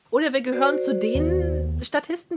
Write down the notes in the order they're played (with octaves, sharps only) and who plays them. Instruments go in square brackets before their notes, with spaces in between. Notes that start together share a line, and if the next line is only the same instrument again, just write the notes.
[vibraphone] F#4 C5 D5
[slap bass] D#2 B3